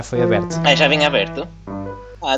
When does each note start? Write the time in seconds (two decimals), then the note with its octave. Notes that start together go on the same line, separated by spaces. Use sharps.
0.15 F3
0.50 E3
1.67 G2
1.86 B4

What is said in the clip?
foi aberto. Ah, já vinha aberto? Ah,